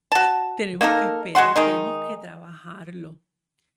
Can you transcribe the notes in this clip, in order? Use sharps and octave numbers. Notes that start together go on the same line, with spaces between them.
F#4 A5
A#3 D#4 A4 A#4
G#3 F#4 F#5 C6
D#3 G#3 D#4